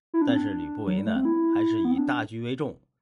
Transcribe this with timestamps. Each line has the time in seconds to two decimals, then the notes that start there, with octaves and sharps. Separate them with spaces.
0.14 E4
0.22 D4
0.28 C4
0.35 D4
0.87 F#3
0.97 G3
1.06 A3
1.16 C4
1.25 E4
1.85 B3
1.91 C4
1.98 D4